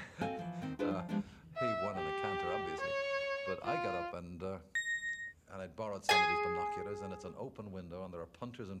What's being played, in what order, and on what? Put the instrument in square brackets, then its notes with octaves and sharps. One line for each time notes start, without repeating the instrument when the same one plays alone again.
[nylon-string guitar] C4 F#4 A4 D#5 F5 G#5
E3 F3
D#3 C4
D4 E4 F4 G#4 B4 C5
F3
F3 G3 G#3 B3 D4
[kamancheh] E5
G4
C#5
F4
[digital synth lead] A#6
[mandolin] G#4 G#5